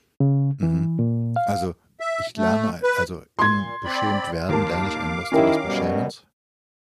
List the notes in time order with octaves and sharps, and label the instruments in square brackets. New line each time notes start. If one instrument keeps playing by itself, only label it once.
[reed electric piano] C#3
E3
A#2
F5
[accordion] E5
A3
B4
[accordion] A#2 [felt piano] C6 G#6
[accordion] C4 D5 B5
[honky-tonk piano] D#2 A#4 A5 [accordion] F5 D6
[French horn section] D#3 E4 [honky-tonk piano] C#4 G4 A#4
[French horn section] F#2 B2 G3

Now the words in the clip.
Mhm. Also ich lerne, also im beschämt werden lerne ich ein Muster des Beschämens.